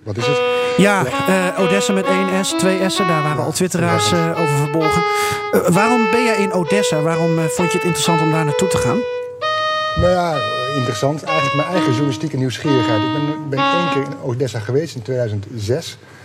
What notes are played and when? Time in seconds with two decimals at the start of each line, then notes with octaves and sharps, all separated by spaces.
0.19 B3
1.11 C#4
1.57 B3
2.03 C#4
2.50 E4
2.96 F#4
3.88 G#4
4.34 A4
4.81 G#4
5.72 A4
6.65 B4
7.11 B4
7.57 A4
8.04 A4
8.50 B4
9.42 D#5
10.33 D#5
11.27 C#5
11.72 D#4
12.64 D#4
13.57 C#4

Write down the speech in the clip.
Wat is het? Ja, ja. Odessa met één S, twee S'en. Daar waren ja, al twitteraars over verbolgen. waarom ben jij in Odessa? Waarom vond je het interessant om daar naartoe te gaan? Nou ja, interessant. Eigenlijk mijn eigen journalistieke nieuwsgierigheid. Ik ben, ben één keer in Odessa geweest in 2006.